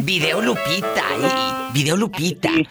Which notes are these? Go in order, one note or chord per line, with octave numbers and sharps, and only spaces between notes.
D#3 F3 F#3 E4 G4 D#5
C#5 E5
A2 E4 D5
F#3 E4 G#4 C5
C4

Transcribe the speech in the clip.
Video Lupita. y, video Lupita.